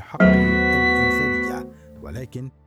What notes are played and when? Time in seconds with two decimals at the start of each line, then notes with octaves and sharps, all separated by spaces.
0.20 D#2 F#3 A3 B3 F#4 C5 B6